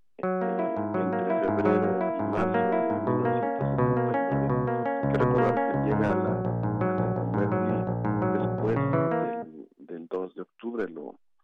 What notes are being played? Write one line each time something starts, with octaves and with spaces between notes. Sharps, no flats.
F#3
A#3
E4
G#2
F#3
A#3
E4
G#2
F#3
A#3
E4
G#2
F#3
A#3
E4
G#2
B2
A#3
C#4
C#2
B2
A#3
C#4
C#2
B2
A#3
C#4
C#2
B2
A#3
C#4
C#2
G#2
F#3
A#1
A#1
G#2
F#3
A#1
A#1
G#2
F#3
A#1
A#1
G#2
F#3
A#1
A#1
C#3
E3
A#3